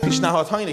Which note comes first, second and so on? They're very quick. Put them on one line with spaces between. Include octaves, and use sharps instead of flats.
D#3 C#4 C4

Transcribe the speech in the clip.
پیشنهادها اینه